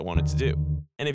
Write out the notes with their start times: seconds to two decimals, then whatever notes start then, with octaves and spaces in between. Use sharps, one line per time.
0.15 D#2 D3 D#3